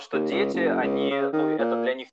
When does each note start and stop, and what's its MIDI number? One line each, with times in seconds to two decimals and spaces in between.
0.13 0.31 39
0.31 0.50 37
0.54 0.82 30
0.82 1.10 37
1.10 1.27 49
1.33 1.59 51
1.59 1.85 46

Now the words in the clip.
что дети, они, ну, это для них